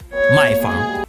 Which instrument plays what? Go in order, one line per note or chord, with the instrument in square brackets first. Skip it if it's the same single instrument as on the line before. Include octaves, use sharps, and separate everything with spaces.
[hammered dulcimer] B2 B3 [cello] C#5
[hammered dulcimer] A#2 A#3
[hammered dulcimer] G#2 G#3 [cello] G#4
[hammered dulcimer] G3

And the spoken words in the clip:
买房